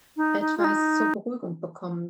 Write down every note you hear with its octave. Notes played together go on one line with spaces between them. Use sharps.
D#4
D#4
F4
D#4